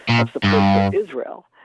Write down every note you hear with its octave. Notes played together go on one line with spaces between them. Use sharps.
A#2
G2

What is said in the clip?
of support for Israel,